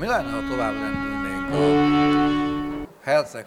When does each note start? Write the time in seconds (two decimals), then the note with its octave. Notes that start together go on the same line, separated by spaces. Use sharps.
0.15 C#4
1.49 D3 F#4 A4